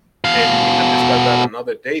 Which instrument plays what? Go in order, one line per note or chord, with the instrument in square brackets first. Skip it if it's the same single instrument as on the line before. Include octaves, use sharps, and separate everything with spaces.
[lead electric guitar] B2 F5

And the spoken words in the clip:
and mm-hmm. we can discuss that another day.